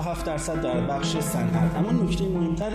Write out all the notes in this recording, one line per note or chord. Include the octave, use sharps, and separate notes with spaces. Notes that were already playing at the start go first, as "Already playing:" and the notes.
C4 E4
C4 E4
F3 A3
F3
E3 G#3
F3 A3
E3 G#3
E3
F3
E3 G#3
E3 G#3
F3